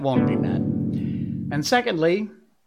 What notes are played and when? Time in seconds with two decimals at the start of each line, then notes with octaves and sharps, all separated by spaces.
0.16 F#1 A2 D3 B3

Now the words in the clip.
won't be met. And secondly,